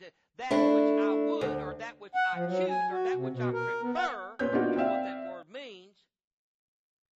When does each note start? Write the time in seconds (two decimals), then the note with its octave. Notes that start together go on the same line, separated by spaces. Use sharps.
0.51 A3 D4 E4
1.41 D2
2.15 F#5
2.34 F3
2.47 F#3
2.69 G#5
2.91 F#4
3.15 C3
3.33 B2
3.53 A#4
3.82 B3
3.97 F#5
4.39 A#2 B4 C#5 G6
4.53 A#3 B3 D4 D#4 F4 F#4
4.76 C4 D5 E5 F5